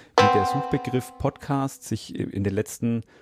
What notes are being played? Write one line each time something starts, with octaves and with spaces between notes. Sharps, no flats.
B3 C4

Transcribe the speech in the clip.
wie der Suchbegriff Podcast sich in den letzten